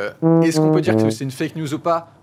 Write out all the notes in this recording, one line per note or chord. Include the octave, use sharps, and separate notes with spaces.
E3
D#3
A2